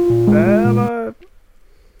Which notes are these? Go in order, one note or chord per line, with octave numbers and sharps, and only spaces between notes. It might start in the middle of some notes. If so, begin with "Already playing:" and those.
Already playing: F4
A#2
G#3
G#3
A#2